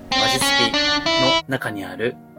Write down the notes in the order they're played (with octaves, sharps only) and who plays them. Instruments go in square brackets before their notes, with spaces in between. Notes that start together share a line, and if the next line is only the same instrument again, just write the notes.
[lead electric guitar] C4
C#4
D4
E4